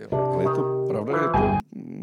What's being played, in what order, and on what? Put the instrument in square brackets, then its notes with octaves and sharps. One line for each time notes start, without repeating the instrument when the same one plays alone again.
[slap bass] C3 [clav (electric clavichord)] D4
[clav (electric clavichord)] D#3
E3 F3
[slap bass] G1 E2 [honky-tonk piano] G#4 G5 G#5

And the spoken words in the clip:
Jo. Ale je to pravda, je to,